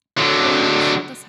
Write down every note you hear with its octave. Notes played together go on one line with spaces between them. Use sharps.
D3 F#3